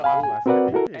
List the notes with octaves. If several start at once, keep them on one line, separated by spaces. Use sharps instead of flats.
F5 G#5 B5
G#5
C4 F#4 A#4 B4 D5 F#5
E4 F#4 A4 A#4